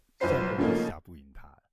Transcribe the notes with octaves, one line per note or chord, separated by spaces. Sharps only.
B1 F3 B4 C5 C7
C#3 F3 A3 A#3 C#4 D#4